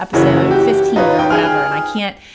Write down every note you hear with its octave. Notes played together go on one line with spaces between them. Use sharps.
F#1 C#3 E3 E4 F#4 C#5
F#4 G4
D#4 F4 B4 C#5
G5
G#4 F6